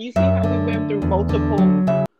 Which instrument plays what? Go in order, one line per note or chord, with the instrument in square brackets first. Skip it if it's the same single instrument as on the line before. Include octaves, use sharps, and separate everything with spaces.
[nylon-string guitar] F#2 E5
D3
A3
E2
D3
F#3
C#3 E5